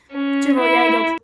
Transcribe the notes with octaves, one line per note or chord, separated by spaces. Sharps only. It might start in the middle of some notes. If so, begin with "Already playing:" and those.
C#4
E4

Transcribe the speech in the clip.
Terwijl jij dat